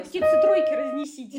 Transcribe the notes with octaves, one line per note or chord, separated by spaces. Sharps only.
D#5